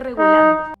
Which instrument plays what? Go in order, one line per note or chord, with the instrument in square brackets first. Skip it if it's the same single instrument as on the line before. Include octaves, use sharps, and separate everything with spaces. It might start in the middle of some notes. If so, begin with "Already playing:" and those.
[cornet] D#4